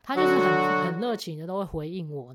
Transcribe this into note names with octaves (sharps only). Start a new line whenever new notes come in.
D3 F#3 F#4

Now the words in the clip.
他就是很很热情的，都会回应我。